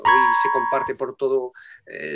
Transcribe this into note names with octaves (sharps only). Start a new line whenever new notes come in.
A#5 B5 C#6 G#6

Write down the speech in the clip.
Hoy se comparte por todo